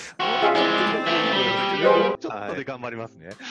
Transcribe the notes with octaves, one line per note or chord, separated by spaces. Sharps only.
C4 F#4
B2 C#4 F4 G#4 D#5 E5
F2 G#3 C4 E4 D5
E3 A3
G3
G#4 B4 C5 D#5